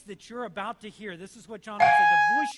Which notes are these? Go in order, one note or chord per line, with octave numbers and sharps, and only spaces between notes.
F5 F#5 G#5